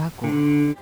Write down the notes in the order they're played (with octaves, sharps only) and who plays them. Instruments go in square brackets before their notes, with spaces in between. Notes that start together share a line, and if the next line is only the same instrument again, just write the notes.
[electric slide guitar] D3